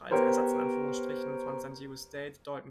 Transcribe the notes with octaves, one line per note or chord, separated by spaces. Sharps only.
B3 G4 A#4 C5 C#5